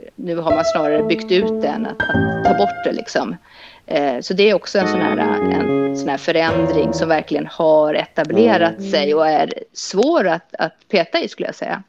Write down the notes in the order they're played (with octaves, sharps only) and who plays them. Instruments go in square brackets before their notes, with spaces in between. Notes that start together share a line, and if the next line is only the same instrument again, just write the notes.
[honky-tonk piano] E5
A3
A3
G6
A1
F5
[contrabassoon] G#2 [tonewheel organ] F#4 A4 D#5
[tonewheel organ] G#4
[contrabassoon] F#2
C#3
[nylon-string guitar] E2 D#3 F4 C#5
[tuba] A2
G3